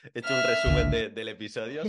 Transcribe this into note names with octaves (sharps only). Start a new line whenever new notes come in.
E5 F6
G#1 C#2 D3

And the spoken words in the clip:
He hecho un resumen de- del episodio.